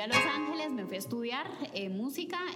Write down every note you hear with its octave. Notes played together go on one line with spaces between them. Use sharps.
G#4 C5 C#5 G#5 A#5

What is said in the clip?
a Los Ángeles, me fui a estudiar eh, música